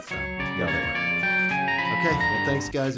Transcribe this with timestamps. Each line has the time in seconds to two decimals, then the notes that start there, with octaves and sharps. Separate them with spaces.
0.11 F#3 C#5
0.39 C#3 D5
0.67 A#3 C#5
0.95 F2 D5
1.23 F#3 G5
1.50 C#3 G#5
1.68 A#5
1.78 F3 B5
2.07 D3
2.21 A#5
2.35 G2